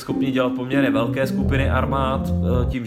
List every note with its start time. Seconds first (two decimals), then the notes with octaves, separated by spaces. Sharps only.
0.10 C4
0.72 C#4
0.96 B2
1.23 G3
1.42 E1
1.65 A#2
1.81 D2
2.14 F2
2.53 C2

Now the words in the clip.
schopni dělat poměrně velké skupiny armád, eh, tím,